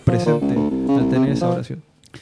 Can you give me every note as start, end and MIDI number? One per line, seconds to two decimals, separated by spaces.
0.09 0.24 53
0.26 0.36 46
0.41 0.55 37
0.56 0.71 38
0.71 0.87 36
0.88 0.99 49
1.00 1.12 36
1.15 1.25 48
1.27 1.36 34
1.41 1.54 53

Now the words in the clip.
presente al tener esa oración.